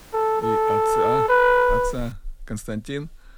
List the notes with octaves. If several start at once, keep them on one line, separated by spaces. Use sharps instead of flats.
A4
A4
B4